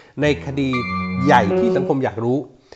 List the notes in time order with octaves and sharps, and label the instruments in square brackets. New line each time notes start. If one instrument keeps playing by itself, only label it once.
[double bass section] E2
[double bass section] F#2 [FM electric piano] D6 C7
[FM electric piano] F3 F#3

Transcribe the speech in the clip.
ในคดีใหญ่ที่สังคมอยากรู้